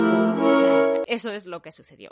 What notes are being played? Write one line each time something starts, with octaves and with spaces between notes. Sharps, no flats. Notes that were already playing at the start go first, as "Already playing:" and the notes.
Already playing: F3 A3 E4 G4 A#4
C#4 E4 A#4 C#5